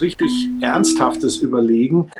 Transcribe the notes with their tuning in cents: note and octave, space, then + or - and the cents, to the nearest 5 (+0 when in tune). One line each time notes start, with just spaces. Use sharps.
B3 +15
E4 -40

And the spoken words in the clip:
richtig Ernsthaftes überlegen,